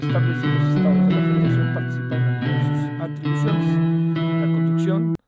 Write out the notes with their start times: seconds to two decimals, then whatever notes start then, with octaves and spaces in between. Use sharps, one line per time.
0.02 D3
0.09 B2
0.43 D3
0.76 F#3
1.10 E3
1.45 B2
2.12 B2
2.42 B2
2.46 D3
3.25 D3
3.48 E3
4.16 E3